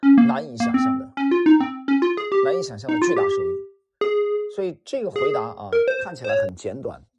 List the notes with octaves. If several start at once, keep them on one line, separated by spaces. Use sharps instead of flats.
C#4
A#3
A#3
C4
C#4
F4
D#4
C4
C#4
F4
G#4
G4
D#4
F4
G4
G#4
G#4
A#4
C5
C5
C#5